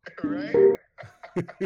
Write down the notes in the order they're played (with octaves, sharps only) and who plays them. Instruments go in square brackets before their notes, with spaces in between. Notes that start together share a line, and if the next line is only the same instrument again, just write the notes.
[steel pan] D4
G4 A#4